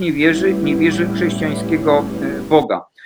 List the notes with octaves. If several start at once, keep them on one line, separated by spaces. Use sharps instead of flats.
A2 G3 B3 C#4 E4 G4